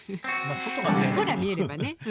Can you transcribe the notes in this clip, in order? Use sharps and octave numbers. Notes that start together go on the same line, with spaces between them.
C4 F#4
G2 D3
D#2 C#3